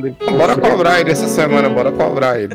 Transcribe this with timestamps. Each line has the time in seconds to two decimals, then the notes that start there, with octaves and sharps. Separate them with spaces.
0.20 C#3 F#3 B3 G#4
0.85 F#4
1.17 A3
1.49 A3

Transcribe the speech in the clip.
de. Bora cobrar ele essa semana, bora cobrar ele.